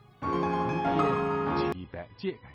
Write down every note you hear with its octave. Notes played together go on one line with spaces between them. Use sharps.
D#2 C#3 F3 C#6
C6
G#5
C6
G#5
F#2 D#3 G#3 C#4 F5
D#6
C6
A#5
D#2 C#3 G#3 C#4 F4